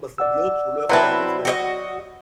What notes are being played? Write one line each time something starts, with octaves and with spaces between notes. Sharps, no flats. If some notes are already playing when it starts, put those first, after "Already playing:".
D5 F#5 E6
F#3 C4 E4 B4 A5
F#4 G4 D#5